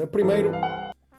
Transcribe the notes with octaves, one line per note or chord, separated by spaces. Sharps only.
G2 E3 G3 C4 E4 A4
A4
B4
F5
F#5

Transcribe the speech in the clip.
O primeiro